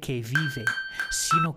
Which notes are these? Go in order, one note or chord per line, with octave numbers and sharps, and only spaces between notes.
G6
G6
G6
E6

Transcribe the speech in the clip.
que vive, sino